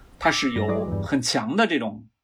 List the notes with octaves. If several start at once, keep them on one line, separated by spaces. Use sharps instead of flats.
D6 E6 A6 A#6 C7
G2 A#6
E3 F#3 G#3 D5
E2 G2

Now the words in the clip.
它是有很强的这种。